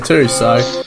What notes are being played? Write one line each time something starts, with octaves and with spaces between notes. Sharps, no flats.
C#3 F3 C4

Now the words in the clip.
too. So